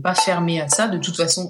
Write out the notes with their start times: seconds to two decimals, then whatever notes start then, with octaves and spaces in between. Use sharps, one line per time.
0.18 A5
0.72 D5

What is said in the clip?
pas fermé à ça. De toute façon,